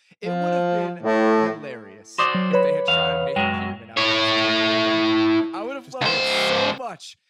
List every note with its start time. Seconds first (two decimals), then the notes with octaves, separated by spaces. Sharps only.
0.24 F3
1.03 A2
2.18 F#4 C5 D5 C6 D6 D#6
2.34 F#3
2.53 B4 C#5 B5
2.88 E2 F5
3.36 F#2 F#3 G#3 G5
3.97 E4 C#5
6.01 C#2 C5